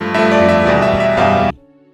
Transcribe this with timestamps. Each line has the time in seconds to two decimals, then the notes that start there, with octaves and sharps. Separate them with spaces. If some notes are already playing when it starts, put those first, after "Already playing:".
Already playing: G2 F3 A3
0.14 G2 F3 A3 E5
0.32 D5
0.49 E5
0.66 E2 B2 G3 D5
0.82 E5
1.00 E5
1.17 E2 B2 G3 F5